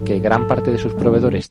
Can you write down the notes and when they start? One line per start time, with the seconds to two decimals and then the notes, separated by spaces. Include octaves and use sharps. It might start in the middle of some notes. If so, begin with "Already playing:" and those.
Already playing: A1 G#2 F#3 A4
0.35 A4
0.97 F#2 C#3 G#3